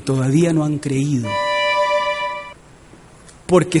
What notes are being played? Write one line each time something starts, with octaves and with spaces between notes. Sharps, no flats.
D5 B5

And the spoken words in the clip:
todavía no han creído. Porque